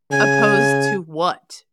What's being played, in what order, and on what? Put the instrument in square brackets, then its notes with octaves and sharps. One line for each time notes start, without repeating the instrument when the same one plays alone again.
[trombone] C#3 [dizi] G#5